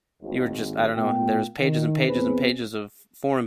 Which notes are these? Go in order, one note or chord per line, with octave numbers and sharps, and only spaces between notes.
G#1 D#2
A#2 A3 B3 F4 G5
D#3
E2 B3 C4 G#4 B4 C5